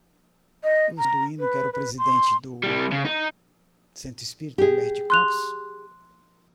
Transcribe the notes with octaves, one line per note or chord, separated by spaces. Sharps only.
D#5
A#5
B4
B4
C6
C2 G3
C#3
D#4
G4 G#4
C6 F#6 F7